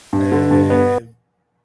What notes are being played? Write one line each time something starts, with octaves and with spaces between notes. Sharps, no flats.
G2
D3
G2
B3